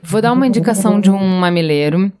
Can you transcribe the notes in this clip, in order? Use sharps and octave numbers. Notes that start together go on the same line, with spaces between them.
D3
E3
F#3
G3
E3
A3
G3
F#3
G3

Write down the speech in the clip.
Vou dar uma indicação de um mamileiro.